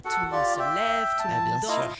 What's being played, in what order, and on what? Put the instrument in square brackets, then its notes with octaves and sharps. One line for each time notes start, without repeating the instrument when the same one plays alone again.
[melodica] F#4 A4 F#5
F4 G4 D5
E5 G5
A5
E4 F4 D#5 F5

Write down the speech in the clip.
Tout le monde se lève, tout le Ah, monde danse. sûr.